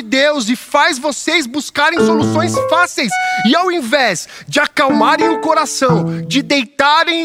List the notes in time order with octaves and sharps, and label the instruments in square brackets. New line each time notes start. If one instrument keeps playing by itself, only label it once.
[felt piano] A3 A4 F6
A2
C5 C#6
[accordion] F#5
[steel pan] D4
A4
E3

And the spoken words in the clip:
Deus e faz vocês buscarem soluções fáceis. E ao invés de acalmarem o coração, de deitarem